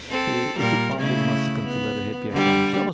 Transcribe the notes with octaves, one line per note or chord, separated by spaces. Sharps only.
C4 A4
A#2 G3 A#4
C#3 A3 E4
B3
D3 G3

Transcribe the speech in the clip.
E, ekipman bulma sıkıntıları hep yaşanmıştı ama